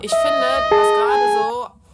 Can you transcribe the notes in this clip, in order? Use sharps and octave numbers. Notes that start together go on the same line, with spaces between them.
D#5 E5
G#4 A5
G#5